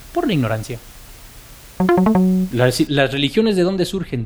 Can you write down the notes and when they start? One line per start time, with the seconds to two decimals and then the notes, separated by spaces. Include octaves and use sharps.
1.80 F#3
1.89 F4
1.97 F#3
2.06 A3
2.15 F#3